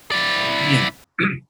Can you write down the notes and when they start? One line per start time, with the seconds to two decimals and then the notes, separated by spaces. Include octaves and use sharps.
0.11 E4 D5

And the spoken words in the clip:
Bien.